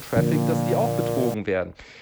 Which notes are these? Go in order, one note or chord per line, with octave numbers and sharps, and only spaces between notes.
A#2 D3 F3 A#3 D4